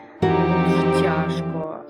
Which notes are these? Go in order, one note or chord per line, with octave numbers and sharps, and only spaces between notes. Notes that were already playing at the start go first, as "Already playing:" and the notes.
F2 E3 C4 D#4 F#4 G4 A#4